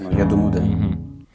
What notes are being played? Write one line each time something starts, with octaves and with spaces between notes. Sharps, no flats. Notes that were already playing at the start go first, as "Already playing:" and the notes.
A1 E2 G#2 C#3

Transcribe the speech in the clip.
Ну, я думаю, да. Мгм.